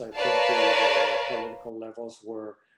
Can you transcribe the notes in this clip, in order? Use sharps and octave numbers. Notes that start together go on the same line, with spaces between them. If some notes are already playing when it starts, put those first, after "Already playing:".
A#4 B4 C#5 D5 F5 A5